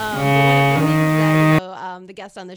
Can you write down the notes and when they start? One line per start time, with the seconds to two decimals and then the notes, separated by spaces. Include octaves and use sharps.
0.14 C#3
0.80 D#3